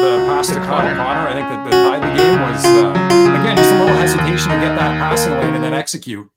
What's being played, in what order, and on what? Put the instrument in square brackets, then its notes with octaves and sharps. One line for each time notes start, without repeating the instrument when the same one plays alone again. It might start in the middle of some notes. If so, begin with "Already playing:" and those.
Already playing: [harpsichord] F#4
[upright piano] C#2
F#3
C#2
C#4
C#4
[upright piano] C#4 [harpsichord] F#4
[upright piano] C#2
[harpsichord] F#4
[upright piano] C#3
[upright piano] C#3 [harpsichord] F4
[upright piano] F#3
[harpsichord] F4
[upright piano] C#3
[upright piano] D#4 [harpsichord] F#4
[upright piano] D#2
D#2
D#4
D#2
A#3
D#3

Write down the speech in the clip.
The pass to, to Connor. Connor, I think that, that tied the game was uh, again, just a little hesitation to get that passing lane and then execute.